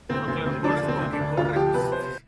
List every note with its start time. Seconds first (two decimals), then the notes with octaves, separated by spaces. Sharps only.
0.09 D2 C4
0.27 D2 C4
0.46 D2 C4
0.64 F3 D4
0.82 D2
0.88 C4
1.01 D2
1.13 D4
1.20 D2
1.37 D2 F4
1.56 F3 G4
1.74 C3 B4
1.92 C5